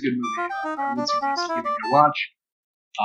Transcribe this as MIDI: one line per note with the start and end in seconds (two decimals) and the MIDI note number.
0.23 0.36 86
0.37 0.46 65
0.50 0.64 79
0.64 0.74 63
0.78 0.92 61
0.97 1.04 62
1.08 1.18 74
1.22 1.34 61
1.37 1.46 65
1.49 1.59 64
1.65 1.76 74
1.83 2.00 81